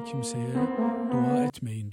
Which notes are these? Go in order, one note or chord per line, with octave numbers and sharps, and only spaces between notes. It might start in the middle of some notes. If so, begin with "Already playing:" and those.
Already playing: A#3
B3 C4
A3
A#3
B3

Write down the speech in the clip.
kimseye dua etmeyin